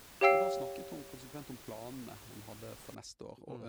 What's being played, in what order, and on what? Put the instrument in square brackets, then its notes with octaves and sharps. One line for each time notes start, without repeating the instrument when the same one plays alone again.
[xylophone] G4 C#5 F5 G5 E6 C7